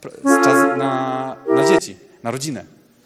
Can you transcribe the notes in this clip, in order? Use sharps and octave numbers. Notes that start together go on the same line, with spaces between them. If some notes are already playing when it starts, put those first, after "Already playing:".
C#4 F4 A4
E4 G4 A#4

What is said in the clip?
czas na, na dzieci, na rodzinę.